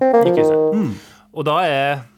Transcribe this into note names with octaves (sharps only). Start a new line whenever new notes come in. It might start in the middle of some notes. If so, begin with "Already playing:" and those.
C4
A#3
F3
D#3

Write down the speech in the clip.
Da. Ikke sant. Og da er